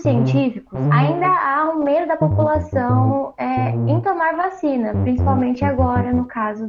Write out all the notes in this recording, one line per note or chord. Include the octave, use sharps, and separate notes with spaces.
A#2
C3
C3
D3
D#3
G2
A2
F2
G2
A2
A#2
G2
F2
G2
G2
F2
G2
F2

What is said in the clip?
científicos, ainda há um medo da população é, em tomar vacina, principalmente agora no caso